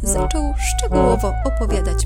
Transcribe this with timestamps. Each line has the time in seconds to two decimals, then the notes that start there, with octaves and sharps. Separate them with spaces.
0.04 G3
0.13 D3 F#3 F#5
0.39 G5
0.58 G5
0.65 F#5
0.90 D3 F#3 F#5
1.12 G5
1.16 F#5
1.42 E5
1.67 C#3 E3 G4